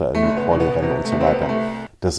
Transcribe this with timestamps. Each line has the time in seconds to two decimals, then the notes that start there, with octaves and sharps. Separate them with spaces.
0.15 A3
0.23 F#1
0.37 B3
0.51 B2
0.60 B3
0.82 C3 B3
1.05 A3
1.12 C2
1.21 C4
1.26 B3
1.42 C2
1.49 A3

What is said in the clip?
da irgendwie Quali-Rennen und so weiter, das